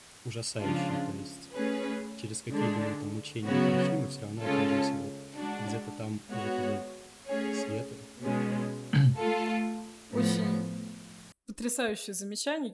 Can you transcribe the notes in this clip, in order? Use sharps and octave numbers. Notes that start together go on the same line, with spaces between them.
C#3 F3 G#3 D4 F4
A3 C#4 G#4 B4
D3 G#3 D4
C#3 F#3 B3 F#4 C#5
C#3 G#3 C#4 F4 A4
G#3 D4 F#4
G#3 B3 F#4 C#5
A3 C#4 G#4 C#5
B2 G#3 C#4
A3 F4 A4
A2 F3 B3